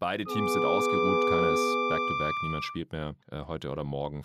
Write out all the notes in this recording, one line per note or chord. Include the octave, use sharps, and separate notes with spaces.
B3 G#4 D6